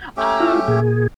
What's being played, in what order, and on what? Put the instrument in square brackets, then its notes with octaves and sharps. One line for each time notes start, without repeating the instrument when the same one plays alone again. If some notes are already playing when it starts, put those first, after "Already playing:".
[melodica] A3 C#4 G4
[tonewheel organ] E4 F4
A#2 G#4